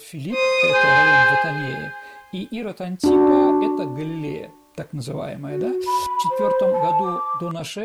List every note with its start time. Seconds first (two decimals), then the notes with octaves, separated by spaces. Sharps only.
0.32 C5 D#6
0.74 G#4 C5
3.04 D4 F#4
5.49 F#4
5.86 B5
6.30 C5
6.74 A5
7.03 D6